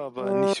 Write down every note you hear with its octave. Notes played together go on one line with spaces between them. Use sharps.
G3